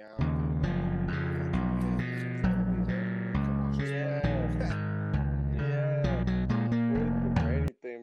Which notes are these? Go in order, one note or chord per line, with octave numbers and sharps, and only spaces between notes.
D#2 C#3
F#1 F3
F2 C#3
B1
B2
A#1 F#3
A#2
C#2
C#3
A#1 D#3
G#2
C#2
C#3
B1 F3
F#3
A#2 G#3
A#3
F1
D#2 C#3